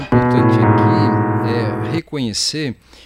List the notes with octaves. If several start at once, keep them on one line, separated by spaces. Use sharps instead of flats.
B2
A2
G#2